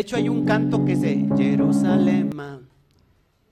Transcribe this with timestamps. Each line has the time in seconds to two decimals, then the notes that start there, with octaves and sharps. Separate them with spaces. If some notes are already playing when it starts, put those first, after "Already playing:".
0.15 C#3 F#3 B3 D4 G#4
0.43 C#3 F#3 B3 D4 G#4
0.72 C#3 F#3 B3 D4 G#4
1.01 D3 G#3 C#4
1.30 D3 G#3 C#4
1.59 D3 G#3 C#4
1.89 D3 G#3 C#4